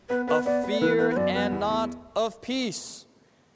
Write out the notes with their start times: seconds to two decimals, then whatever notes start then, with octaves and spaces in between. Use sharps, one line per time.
0.09 B3 B4
0.27 B3 B4
0.45 B3 D5
0.63 B3
0.71 D5
0.81 E3 B4
0.98 B3 B4
1.10 B4
1.17 F#2 D5
1.34 B3 B4
1.52 E2
1.70 E2